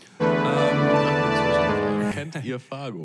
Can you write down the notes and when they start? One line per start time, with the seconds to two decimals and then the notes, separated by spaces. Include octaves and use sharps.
0.20 E2 D3 A3 B4
0.56 D5
0.93 A5
1.30 D5
1.66 G#2 G#3